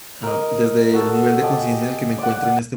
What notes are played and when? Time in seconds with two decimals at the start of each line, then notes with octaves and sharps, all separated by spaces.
0.23 A#4 D#5
0.93 F#4 A4
1.42 G4 D#5 G#5 A5
2.18 D5 F#5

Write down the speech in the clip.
desde el nivel de conciencia en el que me encuentro en este